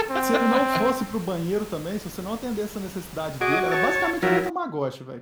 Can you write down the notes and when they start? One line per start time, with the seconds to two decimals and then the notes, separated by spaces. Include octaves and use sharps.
0.10 C4
3.41 F#4 G#4 D#5 D6
3.71 C#5 A5
4.22 F3 F#3 E4 A#4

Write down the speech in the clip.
Se ele não fosse pro banheiro também, se você não atendesse a necessidade dele, era basicamente era um Tamagotchi, velho.